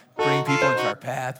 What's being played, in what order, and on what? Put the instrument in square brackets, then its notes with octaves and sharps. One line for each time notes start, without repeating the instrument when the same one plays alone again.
[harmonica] D#4 F#4 [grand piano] A4
[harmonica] F4 A4
[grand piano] C5
[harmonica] D#4 F#4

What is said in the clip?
bring people into our path?